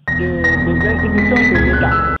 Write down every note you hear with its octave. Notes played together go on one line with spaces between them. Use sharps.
E1 A#6
E1
A#6
E1
E1 A#6
A#6
G#3
B6
E2
B6
C#2 G#6
F#6
C#2
E6